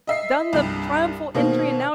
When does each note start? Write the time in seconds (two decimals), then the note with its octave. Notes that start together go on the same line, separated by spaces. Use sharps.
0.07 D#5 E5 C7
0.53 C2 G2
1.35 B2 D#3 A#3 C4